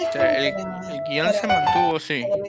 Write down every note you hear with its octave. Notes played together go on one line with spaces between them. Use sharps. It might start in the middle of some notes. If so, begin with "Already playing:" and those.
Already playing: E5
E5
F#5
A5
G5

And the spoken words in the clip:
es como el, el guion se mantuvo, sí,